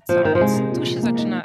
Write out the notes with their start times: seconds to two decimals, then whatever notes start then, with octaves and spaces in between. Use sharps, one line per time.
0.09 A#2 F3
0.25 D#3 D#4
0.35 F3
0.40 C3 G#3
0.56 C3
0.71 A#2
0.87 F3
1.03 A#3
1.18 D#4